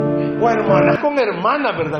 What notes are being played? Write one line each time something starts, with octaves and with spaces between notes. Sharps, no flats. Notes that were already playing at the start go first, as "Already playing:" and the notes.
Already playing: D3 F3 A3 D4
D3 F3 A3 D4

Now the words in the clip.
O hermanas con hermanas, ¿verdad?